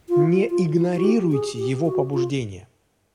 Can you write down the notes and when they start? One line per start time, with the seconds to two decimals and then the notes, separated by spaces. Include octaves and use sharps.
0.09 F4
0.49 F4
0.78 E4
0.95 F#4
1.04 G4
1.32 G#4
1.58 G4
1.85 F#4
2.13 F4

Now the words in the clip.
не игнорируйте его побуждения.